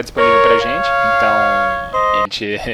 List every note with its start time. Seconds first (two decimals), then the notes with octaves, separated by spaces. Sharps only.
0.18 A#4 C#5
0.61 C#5 F5
1.92 C5 D#5